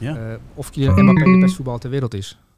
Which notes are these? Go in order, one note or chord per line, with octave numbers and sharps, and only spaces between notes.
F#2
G3
F#3
D#3
F#3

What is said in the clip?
Ja. Eh, of Kylian Mbappé de beste voetballer ter wereld is.